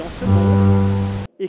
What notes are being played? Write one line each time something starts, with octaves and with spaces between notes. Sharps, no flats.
G2